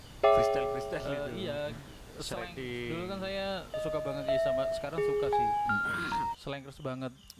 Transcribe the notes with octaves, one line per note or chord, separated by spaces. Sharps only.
G#4 C#5 E5 G5 D6
D#5
E5
G#4
G#5
F6
A#5